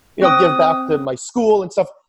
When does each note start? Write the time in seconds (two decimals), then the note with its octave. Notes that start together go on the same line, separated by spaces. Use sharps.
0.22 C4 D#6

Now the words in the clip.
you know give back to my school and stuff.